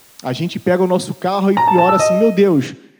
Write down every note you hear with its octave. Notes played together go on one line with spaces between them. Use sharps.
A#5
A5
A5
E6
D#5